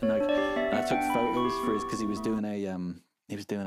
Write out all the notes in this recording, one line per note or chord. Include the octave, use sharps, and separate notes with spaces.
B3 C#5
D4
D5
G4
B3 E5
B3 F#5
D4 G5
B3 B5
E4
C#6
G4
B3 C#6
B3
E4
A3